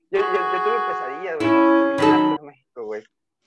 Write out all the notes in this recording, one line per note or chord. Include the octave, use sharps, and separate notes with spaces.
F#4 G#4
C#4 E4
D#3 F#3 A4 B5